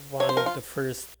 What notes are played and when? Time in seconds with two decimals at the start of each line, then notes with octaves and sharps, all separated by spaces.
0.20 F3 C#5
0.29 C5
0.37 F3 A#4
0.46 F4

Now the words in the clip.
one of the first